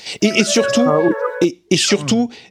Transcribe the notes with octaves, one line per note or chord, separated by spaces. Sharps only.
E5
D5
C#5
A4
B4